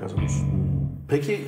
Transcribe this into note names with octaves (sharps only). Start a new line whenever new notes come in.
F#1 D2 G#2